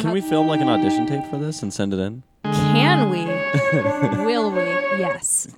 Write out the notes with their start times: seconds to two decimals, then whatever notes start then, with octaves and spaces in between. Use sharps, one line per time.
0.20 D#4 G4 G5
2.44 D3 G#3
3.27 C#5
3.82 D4
4.52 C#5